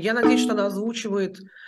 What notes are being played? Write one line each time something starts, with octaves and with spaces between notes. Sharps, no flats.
B3 D#4 A4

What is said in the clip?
Я надеюсь, что она озвучивает